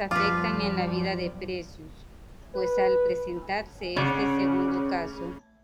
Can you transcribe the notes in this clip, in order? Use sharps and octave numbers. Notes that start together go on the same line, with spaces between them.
F#2 F3 G3 F4 B4 D5 D6
B4
C#3 C#4 D5 F#5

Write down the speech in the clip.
afectan en la vida de Precious, pues al presentarse este segundo caso,